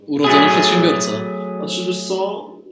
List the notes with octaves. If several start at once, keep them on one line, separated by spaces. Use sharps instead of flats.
F#3 A3 G#4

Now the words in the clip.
Urodzony przedsiębiorca. A czy wiesz co,